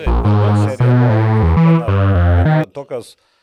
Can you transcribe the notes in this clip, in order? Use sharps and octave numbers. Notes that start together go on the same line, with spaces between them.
A#1
G#2
B2
A2
E2
E3
G2
F2
D#3